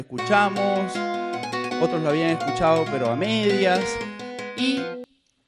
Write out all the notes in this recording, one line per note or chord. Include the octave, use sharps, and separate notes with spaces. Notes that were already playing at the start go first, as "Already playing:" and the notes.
A#2 F#4 F#5
G#3
B3 F#4 F#5
G#3
G#3 F4 F5
B3
A#2 F#5
G#5
B3 F#4 F#5
G#5
B3 F#4 F#5
G#3
B3 F#4 F#5
A#2
F5
A#2 F#4 F#5
A#2
F#5
G#3 F4 F5
A#2
A#2
G#3
B3 B4
B3
A#3 A#4
G#3
G#3
B3
G#3
B3
F3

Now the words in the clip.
escuchamos, otros lo habían escuchado pero a medias. Y